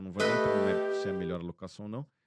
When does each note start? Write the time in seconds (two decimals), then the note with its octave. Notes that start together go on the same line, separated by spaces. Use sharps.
0.20 A3 G4 B4 D#5